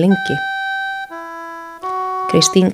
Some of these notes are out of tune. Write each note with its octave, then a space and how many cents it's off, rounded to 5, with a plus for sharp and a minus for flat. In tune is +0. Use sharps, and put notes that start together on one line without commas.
G5 -15
E4 +15
F#4 +15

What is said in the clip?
lengi. Kristín